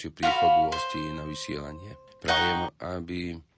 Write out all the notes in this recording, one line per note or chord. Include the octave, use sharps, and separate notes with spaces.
F4 F#4 F5 B5
C5
D#4 F#5 G5 C#6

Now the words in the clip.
či príchodu hostí na vysielanie. Prajem, aby